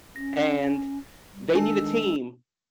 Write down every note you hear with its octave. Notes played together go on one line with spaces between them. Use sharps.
C#4 A#6
G3
D#3 G#3 D4 A4 G#5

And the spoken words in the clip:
and they need a team